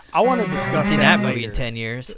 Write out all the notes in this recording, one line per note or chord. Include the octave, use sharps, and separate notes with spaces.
F#3
G3
G#3